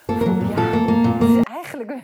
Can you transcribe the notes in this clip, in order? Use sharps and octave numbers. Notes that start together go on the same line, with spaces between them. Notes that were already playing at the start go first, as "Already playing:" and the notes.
A#3 A4
A#4
F#3
A#2
A#2 A4
A#3
A#3
A#2
A#3